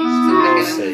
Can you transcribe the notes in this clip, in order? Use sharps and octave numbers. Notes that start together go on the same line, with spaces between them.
B3
F#4
F4